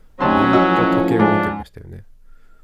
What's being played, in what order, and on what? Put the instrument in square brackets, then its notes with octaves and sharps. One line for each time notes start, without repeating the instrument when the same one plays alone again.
[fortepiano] D2 A5 C6 [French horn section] C3 C4 D#4 [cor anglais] F#3 [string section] C#4
[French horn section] A2 E3 F3 [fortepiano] F#4 D#5 E6
[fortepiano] G#2 [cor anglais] D4